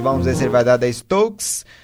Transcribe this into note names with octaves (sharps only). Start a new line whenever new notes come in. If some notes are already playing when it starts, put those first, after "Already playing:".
Already playing: F4
F2
D#3 G#3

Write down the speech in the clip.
Vamos ver se ele vai dar da Stokes.